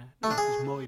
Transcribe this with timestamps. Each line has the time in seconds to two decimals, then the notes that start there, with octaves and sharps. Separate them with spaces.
0.23 A3
0.31 D4
0.38 G#4